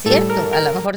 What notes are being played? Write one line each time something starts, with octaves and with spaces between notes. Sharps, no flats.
A2 G3 A4
A#4
A#4